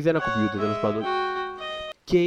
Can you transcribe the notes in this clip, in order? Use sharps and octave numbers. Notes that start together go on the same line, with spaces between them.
C#5 F#5
G#3 E5
F#4 G5
D#5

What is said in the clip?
δεν ακουμπιούνται τέλος πάντων. Και